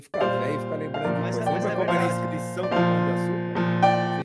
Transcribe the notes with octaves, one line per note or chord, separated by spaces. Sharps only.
D5
A#2 G3 C5 F5
F5
A#2 F3 A#4 D5
D5 G5
C5
D5
A#2 F3 C5 F5
D5
A#2 F3 C5 F5
A#2 F3
D5 G5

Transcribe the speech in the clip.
fica velho, fica lembrando de mas coisas. É, Você lembra é como verdade. era a inscrição do pão de açúcar? Você